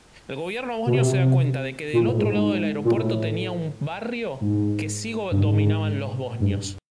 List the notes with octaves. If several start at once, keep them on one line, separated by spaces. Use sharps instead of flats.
B2
C3
A#2
A2
G#2
G#2
A#2
A2
G#2
G2
G#2
G2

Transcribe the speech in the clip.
El gobierno bosnio se da cuenta de que del otro lado del aeropuerto tenía un barrio que sí dominaban los bosnios.